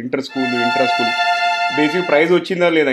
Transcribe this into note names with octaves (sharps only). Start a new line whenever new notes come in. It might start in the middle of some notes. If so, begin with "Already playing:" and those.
F5 A5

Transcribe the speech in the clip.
Inter school intra school basic prize వచ్చిందా లేదా?